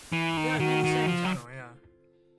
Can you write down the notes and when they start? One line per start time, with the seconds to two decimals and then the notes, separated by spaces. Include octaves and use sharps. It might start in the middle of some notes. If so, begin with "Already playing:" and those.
0.13 E3
0.37 D#3
0.60 D#3 F#4
0.84 D#3
1.08 F3
1.25 F#3